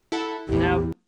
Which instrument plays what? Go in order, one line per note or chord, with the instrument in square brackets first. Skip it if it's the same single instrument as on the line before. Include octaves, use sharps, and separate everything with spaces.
[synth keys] E4 A4 F#5
[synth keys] A#1 A2 [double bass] E2 [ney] E4 [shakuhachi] G4